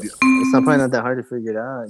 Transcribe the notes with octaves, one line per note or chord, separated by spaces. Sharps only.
C4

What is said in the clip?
can It's not probably not that hard to figure it out.